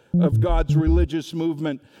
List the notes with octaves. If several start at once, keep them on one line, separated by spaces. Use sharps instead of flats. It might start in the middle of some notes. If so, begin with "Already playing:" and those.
F3
A2
E1
D3
C#2